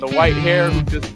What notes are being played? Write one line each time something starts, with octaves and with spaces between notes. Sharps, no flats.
C#4
A#2
D3